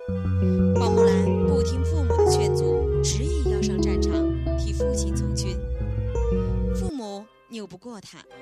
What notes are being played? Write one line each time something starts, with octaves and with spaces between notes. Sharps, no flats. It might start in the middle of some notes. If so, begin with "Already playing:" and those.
Already playing: B4
F#2
F#2
F#3
F#2
F#3 A#4
G#4
F#2 A#4
F#2
F#3
E2
E2
E2
E2
E2 A#4
G#4
C#3 F#4
G#4
C#3
C#3
C#2
C#2
C#2
C#2
C#2 F#4
G#3
C#2 E4
C#2
C#2 E4
B2
C#2 E4
C#2
G#3 B4
C#2
B2
C#2
A#1
A#1
G#2
G#2
A#1 A#4
F#3
A#1